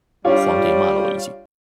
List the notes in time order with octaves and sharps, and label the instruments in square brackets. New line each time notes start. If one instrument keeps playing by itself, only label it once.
[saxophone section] G3 [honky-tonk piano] D4 F4 C#5